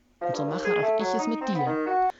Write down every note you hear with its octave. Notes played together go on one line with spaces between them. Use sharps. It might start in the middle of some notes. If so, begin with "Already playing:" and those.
F3
G2
D#2
G#4
A3
F#3
D#4
C4
B3
D#3
F#4